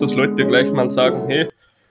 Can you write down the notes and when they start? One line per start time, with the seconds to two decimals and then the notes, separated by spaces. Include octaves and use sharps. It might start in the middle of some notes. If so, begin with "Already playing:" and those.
Already playing: D3 G#3 B3 D4
0.40 C#3 G#3 C#4
1.00 F#3 A3 E4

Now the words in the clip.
dass Leute gleich mal sagen, hey,